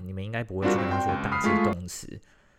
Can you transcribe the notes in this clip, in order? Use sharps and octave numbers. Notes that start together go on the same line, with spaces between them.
G3 C4 D4 F4 F#4 A#4
G2 C4
G5 C6
C#2
B5 D#6 F6 B6 C7
G#3 A3 F4 C#6 B6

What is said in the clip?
你们应该不会去跟他说“大”是动词。